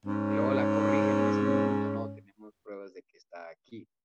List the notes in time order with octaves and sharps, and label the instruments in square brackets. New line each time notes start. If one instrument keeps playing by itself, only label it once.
[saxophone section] G#2 C#4